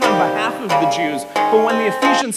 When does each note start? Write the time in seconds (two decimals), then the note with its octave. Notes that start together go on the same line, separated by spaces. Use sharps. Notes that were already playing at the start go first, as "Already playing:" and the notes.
0.01 C3 D#3 G3 A#3 G4
0.69 C#3 G3 A#3
1.36 D#3 G#3 C#4
1.69 C4
2.02 F3 G#3 C4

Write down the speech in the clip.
on behalf of the Jews. But when the Ephesians